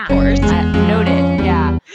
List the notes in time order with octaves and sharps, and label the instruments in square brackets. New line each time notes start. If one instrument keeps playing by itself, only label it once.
[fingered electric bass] F#1 F#2 [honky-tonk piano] C#4
[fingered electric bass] E2 [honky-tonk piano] G#3
[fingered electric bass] F2 [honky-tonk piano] G#3
[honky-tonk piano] C#4
[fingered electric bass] E2 [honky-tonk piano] G3